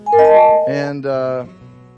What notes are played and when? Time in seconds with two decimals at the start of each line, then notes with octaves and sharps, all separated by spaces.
0.06 G#5
0.13 A#4
0.19 D#5
0.25 A5